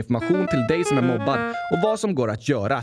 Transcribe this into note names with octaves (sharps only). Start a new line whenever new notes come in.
E4
D4
E5
A4
G#4
F3
C#4
A#3
F5
F5
D5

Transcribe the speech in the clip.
information till dig som är mobbad och vad som går att göra.